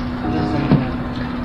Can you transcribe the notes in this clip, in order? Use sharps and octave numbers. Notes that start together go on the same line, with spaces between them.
G#2
G#2